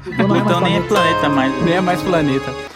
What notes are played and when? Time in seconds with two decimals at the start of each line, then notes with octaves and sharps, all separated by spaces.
0.12 C3 E3 F4 A4 B5
0.96 G#2 D#4 G#4 C5 C#5 D#6
1.80 D3 C4